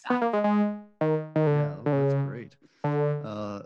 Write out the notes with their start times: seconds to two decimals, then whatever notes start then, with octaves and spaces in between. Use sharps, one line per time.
0.10 B3
0.22 A#3
0.33 G#3
0.44 G#3
1.01 D#3
1.36 D#3
1.47 D3
1.86 D3
1.93 C#3
2.84 D3